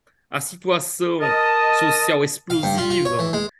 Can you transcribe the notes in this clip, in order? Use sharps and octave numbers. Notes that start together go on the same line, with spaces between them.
A#4 D#5 A5
F5
G2
F4
F4
C#5
E3
G#3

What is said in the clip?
a situação social explosiva